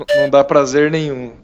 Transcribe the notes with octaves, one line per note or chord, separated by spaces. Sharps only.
D5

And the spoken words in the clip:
não dá prazer nenhum.